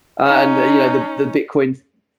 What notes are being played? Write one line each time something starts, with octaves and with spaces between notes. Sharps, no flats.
C#4 D#4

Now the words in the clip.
Uh, and the, you know the the Bitcoin